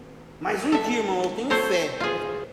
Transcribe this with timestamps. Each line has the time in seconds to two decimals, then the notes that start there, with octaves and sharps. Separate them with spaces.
0.72 A4 E5
1.50 C4 A4 C5 C#5
2.00 F4 G#4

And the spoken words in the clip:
Mas um dia, irmão, eu tenho fé